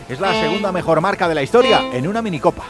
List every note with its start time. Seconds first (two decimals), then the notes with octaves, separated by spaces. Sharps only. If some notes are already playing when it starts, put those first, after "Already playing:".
0.24 A3
1.60 C4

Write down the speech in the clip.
Es la segunda mejor marca de la historia en una minicopa.